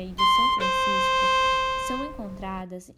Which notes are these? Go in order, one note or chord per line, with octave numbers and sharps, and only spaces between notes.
C6
C5